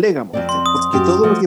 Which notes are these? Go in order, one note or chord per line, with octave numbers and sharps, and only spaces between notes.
F2 C4 D5
C6
D#6
F#2 G4
F3 A3 F#4